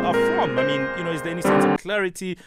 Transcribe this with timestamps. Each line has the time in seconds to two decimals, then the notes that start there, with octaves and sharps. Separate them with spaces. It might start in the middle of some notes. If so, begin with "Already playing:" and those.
Already playing: A#2 G#3 C4 C5
0.14 A#4
0.58 C5
1.44 D#2 D3 G3 C4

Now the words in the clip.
are from? I mean, you know, is there any sense of clarity?